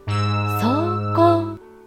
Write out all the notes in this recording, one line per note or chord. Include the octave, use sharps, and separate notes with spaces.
G#2 E6